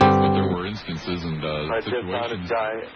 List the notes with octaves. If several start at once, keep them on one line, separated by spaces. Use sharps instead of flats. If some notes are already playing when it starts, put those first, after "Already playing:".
G2 D3 G3 C4 G4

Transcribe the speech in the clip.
is, but there were instances and uh, I situations.